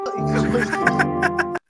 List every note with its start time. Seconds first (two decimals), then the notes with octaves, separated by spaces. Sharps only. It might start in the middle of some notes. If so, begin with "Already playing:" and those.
Already playing: G4
0.17 D2 D3 A3
0.75 G4
0.82 E2 D3 G3 B3 F4